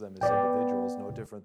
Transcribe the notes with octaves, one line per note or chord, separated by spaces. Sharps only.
B3 D5 G5